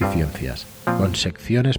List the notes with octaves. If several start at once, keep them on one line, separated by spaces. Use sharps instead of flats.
G2 G3 C4 F4
A#2 F3 C4 F4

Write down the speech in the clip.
y ciencias, con secciones